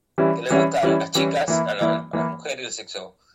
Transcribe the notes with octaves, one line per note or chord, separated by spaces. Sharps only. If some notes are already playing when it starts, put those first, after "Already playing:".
E3 G3 C#4 E4
E3 G3 C#4 E4
E3 G3 C#4 E4
E3 G3 C#4 E4
E3 A#3 E4
E3 A#3 E4
E3 A#3 E4